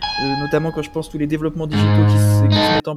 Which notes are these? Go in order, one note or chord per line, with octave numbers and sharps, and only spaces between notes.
G#5
G#2
D#4 A4